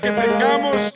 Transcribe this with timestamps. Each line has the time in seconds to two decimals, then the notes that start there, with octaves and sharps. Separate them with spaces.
0.03 G#3
0.17 A#3
0.30 G#3
0.73 G#3